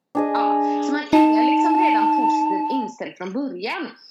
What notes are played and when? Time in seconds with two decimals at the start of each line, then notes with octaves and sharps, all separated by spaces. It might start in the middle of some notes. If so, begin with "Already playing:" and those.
0.15 D4 G#4 D#5
1.13 D#4 A5